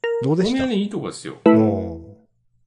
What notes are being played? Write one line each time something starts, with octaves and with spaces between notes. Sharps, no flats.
A#4
A3 E4 B4 E5